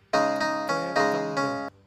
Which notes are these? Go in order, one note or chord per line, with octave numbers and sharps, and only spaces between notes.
C#3 G#3 D#4
D#4
C#4
C#3 G#3 D#4
C#4